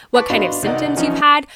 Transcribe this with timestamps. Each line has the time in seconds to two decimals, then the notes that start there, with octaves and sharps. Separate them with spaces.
0.14 B4 A5 C#6 D6
0.30 D4 F#4 D#5 F5 B5 C6
0.62 C2 D#4 D5 D#5 F#5
0.97 E3 F3 C#4 D#4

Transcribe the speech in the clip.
what kind of symptoms you've had.